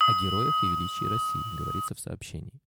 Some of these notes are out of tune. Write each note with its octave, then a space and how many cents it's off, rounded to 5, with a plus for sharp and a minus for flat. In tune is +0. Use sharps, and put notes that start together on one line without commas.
D#6 +25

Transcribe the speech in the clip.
о героях и величии России, говорится в сообщении.